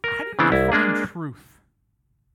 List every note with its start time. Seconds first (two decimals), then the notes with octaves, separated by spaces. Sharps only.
0.04 A#4
0.39 C#3 E3 B3 C4 D4 E4
0.52 C2 E4
0.72 G#3 A#3 D4 G#4